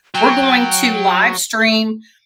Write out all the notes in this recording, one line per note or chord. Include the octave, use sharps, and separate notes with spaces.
F#3 G5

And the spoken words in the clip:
we're going to live stream